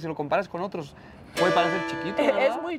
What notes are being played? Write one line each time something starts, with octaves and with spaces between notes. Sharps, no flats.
D4 E4 B4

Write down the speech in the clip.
si lo comparas con otros puede parecer chiquito, Es muy